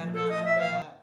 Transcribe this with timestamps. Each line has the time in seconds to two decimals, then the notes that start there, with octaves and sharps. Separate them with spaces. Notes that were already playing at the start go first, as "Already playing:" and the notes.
Already playing: F3
0.14 A4
0.29 D#5
0.45 E5
0.59 F5